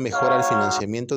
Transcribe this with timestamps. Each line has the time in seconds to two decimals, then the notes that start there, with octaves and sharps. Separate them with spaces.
0.12 G#3 D#4 F#4 C#5 F5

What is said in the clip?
mejora al financiamiento